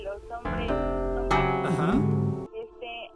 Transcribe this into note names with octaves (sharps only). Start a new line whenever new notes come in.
F1 D2 F3
C3 D4
C#3 F#3 G5 G#5 D6
G#2 D3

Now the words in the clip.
los hombres sombra. Ajá. Este,